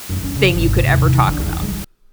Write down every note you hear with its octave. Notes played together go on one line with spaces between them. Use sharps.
F#2
C#4
C#3
G#1
C3
D#2
E3
D3
E2
G#3